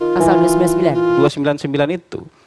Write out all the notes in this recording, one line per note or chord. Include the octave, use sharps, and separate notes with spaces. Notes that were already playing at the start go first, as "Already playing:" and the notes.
Already playing: D#3 D#4 F4
E3 E4
F4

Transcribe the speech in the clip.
Pasal 299. 299 itu,